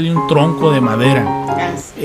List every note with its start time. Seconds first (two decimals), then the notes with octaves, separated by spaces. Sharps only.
0.16 C#3 G#5 C6
0.38 C#3 A#5 C#6
0.60 G#3 A#5 C#6
0.83 C#4 C6 D#6
1.04 C#3 G#5 C6
1.26 C#3 G5 A#5
1.42 A#5
1.48 G2 F5 G#5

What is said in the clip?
de un tronco de madera Ah, sí.